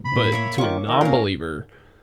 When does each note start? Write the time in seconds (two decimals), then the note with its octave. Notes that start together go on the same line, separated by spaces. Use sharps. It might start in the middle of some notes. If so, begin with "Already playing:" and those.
0.05 B5
0.32 A#3 C#5 E5
0.58 D#3 C#4 F4 C#6 D6
0.88 D#3 E4 A#4
1.01 A#2 C#4 A#4 F5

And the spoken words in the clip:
But mm-hmm. to a non-believer